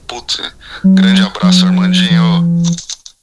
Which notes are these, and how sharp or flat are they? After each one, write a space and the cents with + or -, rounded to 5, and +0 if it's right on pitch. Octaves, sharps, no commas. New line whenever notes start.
F#3 +45
F#3 -30
F3 -45